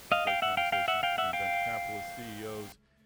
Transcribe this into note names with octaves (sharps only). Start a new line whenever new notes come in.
D#5 F5
F5 G5
E5 F#5
F5 G5
F5 G5
E5 F#5
F5 G5
E5 F#5
F5 G5